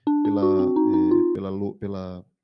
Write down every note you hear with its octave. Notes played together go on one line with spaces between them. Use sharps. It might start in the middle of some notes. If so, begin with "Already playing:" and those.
D4
D4
F#4
C4
D#4
D#4
F4